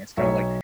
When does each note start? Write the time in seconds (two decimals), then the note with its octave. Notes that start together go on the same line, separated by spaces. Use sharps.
0.17 B1 C#5 E5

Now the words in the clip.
It's kind of like